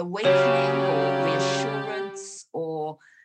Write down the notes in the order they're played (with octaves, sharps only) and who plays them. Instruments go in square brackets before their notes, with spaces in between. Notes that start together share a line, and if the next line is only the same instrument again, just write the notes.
[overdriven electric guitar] C#3 [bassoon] F#3 [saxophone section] G3 G4 [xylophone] C#5